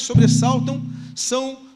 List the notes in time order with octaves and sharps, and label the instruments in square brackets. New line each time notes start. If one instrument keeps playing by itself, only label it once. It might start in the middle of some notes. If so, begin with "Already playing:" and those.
[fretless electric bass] B2 D#3 A3 B3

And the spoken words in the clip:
sobressaltam são